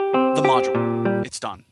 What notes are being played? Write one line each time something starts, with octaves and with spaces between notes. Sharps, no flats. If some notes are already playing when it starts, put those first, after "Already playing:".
Already playing: G4
C4
G4
A#2
G3